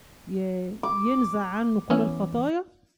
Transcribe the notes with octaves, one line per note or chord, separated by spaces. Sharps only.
D6
E3 B3 C#4 E4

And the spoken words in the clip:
ي... ينزع عنه كل الخطايا